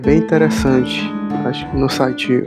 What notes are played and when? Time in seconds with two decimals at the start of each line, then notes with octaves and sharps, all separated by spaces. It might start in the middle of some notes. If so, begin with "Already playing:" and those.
0.04 A3
0.35 E3
0.67 D4
0.98 G#3
1.30 D3
1.61 E2
1.92 D4
2.24 G#3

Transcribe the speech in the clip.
bem interessante, acho no site